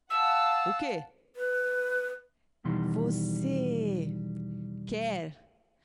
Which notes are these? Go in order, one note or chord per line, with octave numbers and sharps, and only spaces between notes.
F5 F#5 A5 E6
B4
E2 B2 D#3 E3 G3 C6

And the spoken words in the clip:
O quê? Você quer